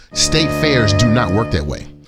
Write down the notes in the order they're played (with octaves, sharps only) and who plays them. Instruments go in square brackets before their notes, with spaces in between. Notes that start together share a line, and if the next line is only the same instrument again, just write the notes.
[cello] D2 D#5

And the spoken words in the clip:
State fairs do not work that way.